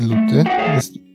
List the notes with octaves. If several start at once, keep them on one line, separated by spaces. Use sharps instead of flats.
A3
F#4 F#5 G5
A3 G#4 C#5 E5 F5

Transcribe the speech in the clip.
luty, jest